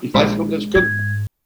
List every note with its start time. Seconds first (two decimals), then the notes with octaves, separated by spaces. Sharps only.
0.15 A#1 G3 G#3 E5
0.75 G#2 G#6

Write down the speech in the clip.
Ich weiß nicht, ob das können.